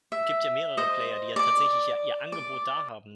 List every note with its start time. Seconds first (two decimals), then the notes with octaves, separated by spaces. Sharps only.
0.12 E5
0.77 C5 D#5
1.36 D5 D6
2.32 D5